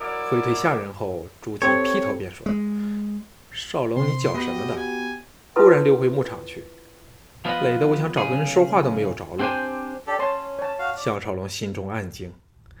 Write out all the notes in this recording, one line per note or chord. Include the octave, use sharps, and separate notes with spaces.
F#3 E4 A#4 D5
C4 G4 A4 C#5
G#3
C3 C6
B3 F#4 G4 D#5
G#5
E4 F4 B4 A5 C6 D#6
F3 B3 F4 F#4 B4 D#5
B1 C#3 G#4
C4 D4 G4 A4 C5 G#5
D4 G4 A4
C#4 C#5 A5 C6
C#5 A5
F#4 F5
D5